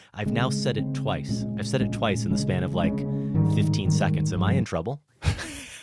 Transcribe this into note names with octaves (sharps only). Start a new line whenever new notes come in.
C#3 G#3 C4
C#3 G#3 C4
A#2 G#3 C#4
A#2 G#3 C#4
C#3 G#3 C#4
C#3 G#3 C#4
G#2 D#3 G3
G#2 D#3 G3
G2 F3 G#3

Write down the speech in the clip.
I've now said it twice. I've said it twice in the span of like 15 seconds. Am I in trouble?